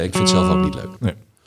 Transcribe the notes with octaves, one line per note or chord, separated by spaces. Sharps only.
F#3